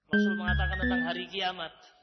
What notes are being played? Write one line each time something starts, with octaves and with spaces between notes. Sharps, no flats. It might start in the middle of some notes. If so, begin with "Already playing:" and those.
G#3 G6
C#2 G#6
A#6
B3 A6